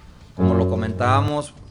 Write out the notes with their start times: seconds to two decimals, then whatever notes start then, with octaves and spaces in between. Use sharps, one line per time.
0.38 F#2
0.95 G#2